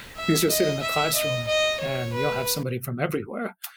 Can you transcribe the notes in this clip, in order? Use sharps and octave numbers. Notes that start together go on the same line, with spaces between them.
E5
D#5
E5
D#5
D#5
C#5
B4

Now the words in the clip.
Because you'll sit in a classroom and you'll have somebody from everywhere.